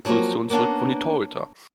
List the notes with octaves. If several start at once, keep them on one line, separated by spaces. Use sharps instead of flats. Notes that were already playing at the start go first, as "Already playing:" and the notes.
F3 F#3 G#3 A#3 C4
A#3 B3 C#4 D4 F5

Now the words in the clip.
Position zurück von die Torhüter.